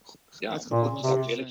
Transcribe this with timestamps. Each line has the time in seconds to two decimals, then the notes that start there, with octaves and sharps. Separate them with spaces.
0.72 A#2
1.04 C3